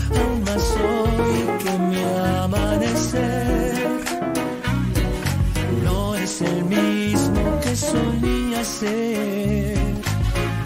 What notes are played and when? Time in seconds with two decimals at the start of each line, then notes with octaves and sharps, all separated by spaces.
0.11 A4
0.20 A#4
0.56 A#2 F3 A#4
0.70 A4
0.83 G#4
0.97 A4
1.19 A#4
1.29 A2 F3 A4
1.48 G#4
1.67 G4
1.79 F4
1.84 F#4
2.03 A2 E3 F4
2.21 E4
2.58 D#4
2.71 D#4
2.75 A#2 F3 D4
2.94 D#4
3.12 E4
3.31 F4
3.48 G2 D#3 F#3 E4
3.85 D#4
4.10 F4
4.21 E2 C3 E3 E4
4.95 G2 D3 F#3
5.68 A#2 F#3
6.40 F#2 D3 F#3
6.72 E4
6.77 D#4
7.13 F#2 D3 F3 C#4
7.45 D#4
7.51 D4
7.82 D4
7.87 G2 E3 D#4
8.23 F#4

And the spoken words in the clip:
aún más hoy que mi amanecer no es el mismo que solía ser.